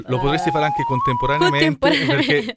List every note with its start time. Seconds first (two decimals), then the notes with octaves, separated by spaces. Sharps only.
0.17 A#5
0.25 G#5
0.33 F#5
0.42 G#5
0.79 A#5
0.90 B5
1.01 C#6
1.10 B5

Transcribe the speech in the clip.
Lo eh, potresti fare anche contemporaneamente, contemporaneamente.